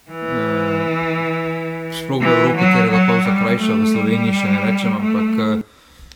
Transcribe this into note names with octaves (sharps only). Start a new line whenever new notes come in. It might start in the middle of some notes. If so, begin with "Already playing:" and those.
E3
E3
F#3
F#3
G3
A3
G3
A3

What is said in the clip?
uh, sploh v Evropi, kjer je ta pauza krajša, v Sloveniji še ne rečem, ampak uh,